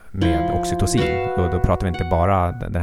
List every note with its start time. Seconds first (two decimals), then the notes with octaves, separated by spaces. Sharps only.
0.21 F3 E4 F4
0.98 F#4 B4 E5 F5
1.94 F#5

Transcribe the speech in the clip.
med oxytocin. Och då pratar vi inte bara den